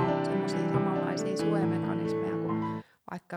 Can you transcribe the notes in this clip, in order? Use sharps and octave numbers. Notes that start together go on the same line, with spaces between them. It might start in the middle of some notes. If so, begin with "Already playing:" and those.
Already playing: C3 E3 G3 E5 G5 A5 C6
D4
G3
E3
C3
D4
A3
E3
A2
A2
A3
E3
A2 C6
B5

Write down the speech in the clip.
on semmoisia samanlaisia suojamekanismeja kuin vaikka